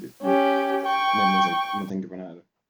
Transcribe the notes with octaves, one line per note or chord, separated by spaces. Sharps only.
C#4 G4
G5 C#6